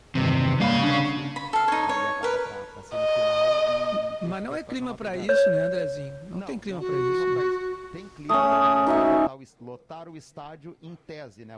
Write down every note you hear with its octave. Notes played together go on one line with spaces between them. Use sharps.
E2 G2 C3 D#3
C#3 G3 A#3 F5 B5
D3 D4
B5
A4 F5
D#4 C#5
C#5
A#4 B4
D#5
C#5
F#4
A3 C#4 D#6
D#4 F#4 E5 G#5